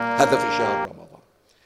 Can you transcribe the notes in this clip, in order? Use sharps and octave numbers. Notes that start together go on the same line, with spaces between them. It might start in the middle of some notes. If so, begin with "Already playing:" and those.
Already playing: A#2 G3 A#3
D4
G4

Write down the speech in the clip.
هذا في شهر رمضان.